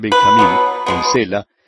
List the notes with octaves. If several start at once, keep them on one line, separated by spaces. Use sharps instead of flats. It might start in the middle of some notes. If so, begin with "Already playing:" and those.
B4
B2 F#3 B3
B2 G#3 B3